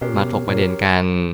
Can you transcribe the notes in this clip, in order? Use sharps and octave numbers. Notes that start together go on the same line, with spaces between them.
B2 C#4 G4 A#4 C#5
A#2
B2
A#2 C#4 G4 A#4 C#5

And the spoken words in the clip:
มาถกประเด็นกัน